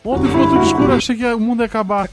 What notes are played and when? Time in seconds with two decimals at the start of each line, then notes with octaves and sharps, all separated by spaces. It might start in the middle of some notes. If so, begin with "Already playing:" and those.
0.12 F#2 D3 G3 F#4
0.34 E4
0.56 F#4
0.77 B2 F#3 G4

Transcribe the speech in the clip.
Ontem ficou tudo escuro, achei que o mundo ia acabar.